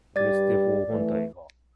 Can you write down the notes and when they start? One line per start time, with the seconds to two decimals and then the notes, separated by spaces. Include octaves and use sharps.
0.16 G2 G3 D5 A6
0.91 E3 A3